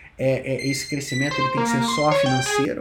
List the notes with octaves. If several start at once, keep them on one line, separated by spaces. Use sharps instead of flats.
C7
B6
C5
A#3
C6
C#5
G5
G#4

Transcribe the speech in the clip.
é, é, esse crescimento ele tem que ser só financeiro.